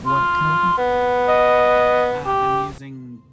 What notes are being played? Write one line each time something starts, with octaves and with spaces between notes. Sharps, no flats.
C6 F6
B3
D#5
G4